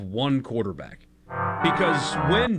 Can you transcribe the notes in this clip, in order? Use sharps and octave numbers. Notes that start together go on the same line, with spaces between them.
G2 C3 F3
D3 D#3 G3 D4 F#4 F#5
D#2 E3 F#3 D#4 G#5